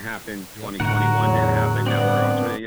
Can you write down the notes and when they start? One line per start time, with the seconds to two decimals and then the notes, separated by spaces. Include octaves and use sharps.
0.80 A2 D3 F#4 A#4 F#5
1.16 E2 F#3
1.86 G2 B3 C4 D5 F#5